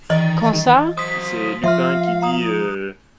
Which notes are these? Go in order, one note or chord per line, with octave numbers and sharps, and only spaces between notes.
D#3 E3 D#5 A6
F#3 C5 D#6 B6
F3 E5 F5 C6 F6
A#5 D#6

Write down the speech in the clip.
Quand ça? C'est Lupin qui dit euh,